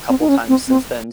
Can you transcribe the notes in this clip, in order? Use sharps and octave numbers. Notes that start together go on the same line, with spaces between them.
C4
D#4
C#4
C4
C4